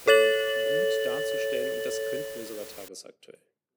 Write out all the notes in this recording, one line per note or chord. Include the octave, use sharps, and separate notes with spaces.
A4 C#5 A6 F#7